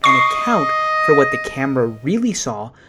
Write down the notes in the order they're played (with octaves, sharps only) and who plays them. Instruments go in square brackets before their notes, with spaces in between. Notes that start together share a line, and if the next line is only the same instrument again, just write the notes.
[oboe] D#5 [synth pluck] C#6 C7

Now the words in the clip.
and account for what the camera really saw